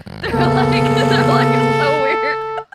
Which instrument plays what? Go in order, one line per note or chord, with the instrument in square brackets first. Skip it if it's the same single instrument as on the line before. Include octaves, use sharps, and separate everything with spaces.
[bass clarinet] C#3 [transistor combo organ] A#3 B3 [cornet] A4